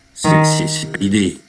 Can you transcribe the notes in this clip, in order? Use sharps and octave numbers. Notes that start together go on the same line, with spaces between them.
D#3